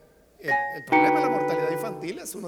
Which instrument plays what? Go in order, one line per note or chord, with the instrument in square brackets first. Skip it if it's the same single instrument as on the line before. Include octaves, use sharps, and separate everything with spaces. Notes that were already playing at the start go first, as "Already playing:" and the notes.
[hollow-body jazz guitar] C#5 F#5 G#5 [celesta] A#6
[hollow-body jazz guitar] D3 [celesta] D#4 A#5 C#7 [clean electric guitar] F#4 G5 [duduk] B4